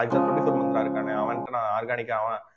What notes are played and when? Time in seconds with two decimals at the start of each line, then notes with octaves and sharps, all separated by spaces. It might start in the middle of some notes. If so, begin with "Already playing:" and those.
0.10 C#3 F3 G#3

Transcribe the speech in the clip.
அதுக்கு தான் டுவெண்ட்டி ஃபோர் மந்த்ரா இருக்கானே. அவன்கிட்ட நான் ஆர்கானிக்காக அவன்